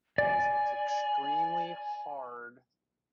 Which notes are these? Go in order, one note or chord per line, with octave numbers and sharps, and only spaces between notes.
D5 G#5